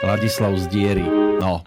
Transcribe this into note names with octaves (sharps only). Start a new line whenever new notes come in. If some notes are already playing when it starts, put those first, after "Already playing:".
Already playing: C#5
G4
G#3 D#4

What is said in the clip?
Ladislav z diery. No.